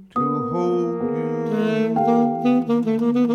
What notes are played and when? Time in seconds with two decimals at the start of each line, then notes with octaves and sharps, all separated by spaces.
0.16 A#3 B3 D#6
1.01 B3 G#4
1.96 G4 A4 F5 G5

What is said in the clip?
to hold you.